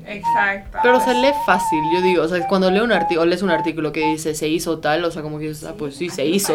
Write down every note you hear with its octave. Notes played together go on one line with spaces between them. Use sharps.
A#5
A5
A#5
A5
A#5
A5
A#5
A5
A#5
A5
A#5
A5
A#5
A5
A#5
A5
G5
F#5
G#5
A5
A5